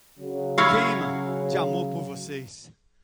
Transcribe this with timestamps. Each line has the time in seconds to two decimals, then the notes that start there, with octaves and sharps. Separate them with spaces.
0.19 C#3 F#3
0.58 E4 C#5 F5